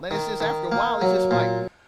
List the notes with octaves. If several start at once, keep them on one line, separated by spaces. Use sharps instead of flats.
D#3
D#3
A#3
F#3
A#2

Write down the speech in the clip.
Then it's just after a while, it's just like,